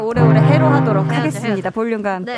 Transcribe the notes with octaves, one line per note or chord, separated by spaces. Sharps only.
C3 D#3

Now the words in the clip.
오래오래 해로하도록 해야죠, 하겠습니다. 볼륨과 함께.